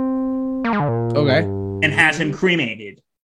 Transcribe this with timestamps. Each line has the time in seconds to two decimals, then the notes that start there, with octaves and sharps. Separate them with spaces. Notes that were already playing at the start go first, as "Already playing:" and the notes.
Already playing: C4
0.65 A#3
0.73 G#3
0.80 D3
0.88 A#2
1.28 G#2
1.44 G2
1.93 G#2
2.01 D#3
2.09 D3
2.17 F3
2.24 G3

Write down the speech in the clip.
Okay. and has him cremated.